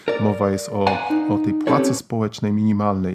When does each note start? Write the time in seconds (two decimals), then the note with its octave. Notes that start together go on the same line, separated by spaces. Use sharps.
0.08 A#4 D5
0.87 B4 D5 F5 F#5 G#5 A#5
1.10 D#4
1.67 C4 C#4 G4 A4 B4 C#5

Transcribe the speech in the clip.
Mowa jest o, o tej płacy społecznej minimalnej.